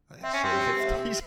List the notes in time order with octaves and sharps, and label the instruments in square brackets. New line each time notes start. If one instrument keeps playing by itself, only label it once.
[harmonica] C4 [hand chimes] E5
[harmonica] C#4
C4
[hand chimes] G4
E5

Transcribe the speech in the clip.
Das ist schon heftig.